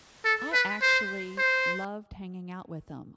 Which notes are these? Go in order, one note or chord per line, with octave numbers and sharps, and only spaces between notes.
A4
B4
C5
C5